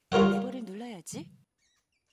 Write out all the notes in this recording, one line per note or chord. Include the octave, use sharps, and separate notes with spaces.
G3 F4 A#4 C#5 F#5